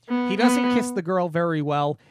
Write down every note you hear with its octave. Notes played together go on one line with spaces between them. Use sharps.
B3
B3